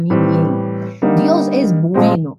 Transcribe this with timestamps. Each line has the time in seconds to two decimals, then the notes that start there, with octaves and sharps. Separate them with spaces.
0.10 A2 E3 G3 C4
1.02 D3 G3 A#3 D#4
1.94 A#2 F3 G#3 C4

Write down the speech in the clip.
mi bien. Dios es bueno.